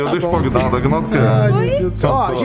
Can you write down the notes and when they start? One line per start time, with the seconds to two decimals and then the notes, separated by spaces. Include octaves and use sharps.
0.32 F2 A2 F#3
0.50 D1 G1 D#2 G#3
0.76 D#1 A#1 D#2 A#2
0.88 A3
1.18 B2 D3 A3
1.67 G#1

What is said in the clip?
Eu Tá deixo bom. pro Aguinaldo. Aguinaldo que Ai, é. meu Deus do céu. Ó, Cantor.